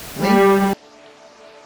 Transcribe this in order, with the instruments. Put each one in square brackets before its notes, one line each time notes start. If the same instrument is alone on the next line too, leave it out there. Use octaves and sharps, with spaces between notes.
[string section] G3